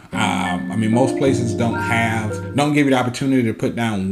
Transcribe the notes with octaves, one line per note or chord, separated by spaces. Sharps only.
F#3 C4
A6
D4 D#4 F4
G2 F3 G#3
A#5 F6 G6
B4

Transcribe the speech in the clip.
Um, I mean, most places don't have, don't give you the opportunity to put down